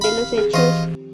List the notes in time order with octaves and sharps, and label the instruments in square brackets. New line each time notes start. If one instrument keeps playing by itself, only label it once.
[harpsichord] F5 B5
[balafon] G#4
[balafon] E3 [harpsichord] F4 D#5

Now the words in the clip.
de los hechos,